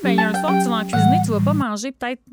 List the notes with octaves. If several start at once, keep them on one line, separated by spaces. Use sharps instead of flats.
F#3 C#4 G4
A5
G5
F#3 C#4 G4 G5
A2 E3 G3 F#5
A2 E3 G3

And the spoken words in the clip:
Ben, il y a un soir, tu vas en cuisiner, tu vas pas manger peut-être,